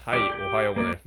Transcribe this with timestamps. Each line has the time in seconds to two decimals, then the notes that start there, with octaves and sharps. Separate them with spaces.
0.13 G4 D5
0.30 G4 G5
0.76 A#3 D5